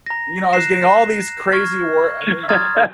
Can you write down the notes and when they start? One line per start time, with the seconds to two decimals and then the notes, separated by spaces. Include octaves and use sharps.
0.06 A#5 A#6
0.53 F#6 A#6 C7 E7
1.52 C#6 F6 G#6
2.49 A#5 C6 D#6 F6 G#6 A6